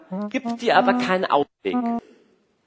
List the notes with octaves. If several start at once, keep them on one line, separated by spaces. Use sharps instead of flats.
F#3
G#3
A#3
B3
B3
A#3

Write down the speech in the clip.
gibt dir aber keinen Ausweg.